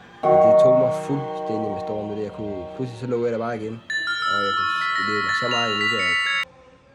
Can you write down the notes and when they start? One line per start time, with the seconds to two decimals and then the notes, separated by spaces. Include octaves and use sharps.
0.23 D#3 F#3 F#4
3.90 A6
4.07 F6
4.22 E6
4.57 C#6
4.81 B6
4.96 A#6
5.29 A6
5.51 F7
5.81 B6
5.99 C#7
6.26 G#6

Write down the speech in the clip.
Men det tog mig fuldstændig med storm, det der. Jeg kunne, pludselig så lå jeg der bare igen, og jeg kunne leve mig så meget ind i det, at